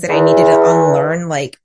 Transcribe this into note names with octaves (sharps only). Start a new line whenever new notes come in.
E2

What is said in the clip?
that I needed to unlearn, like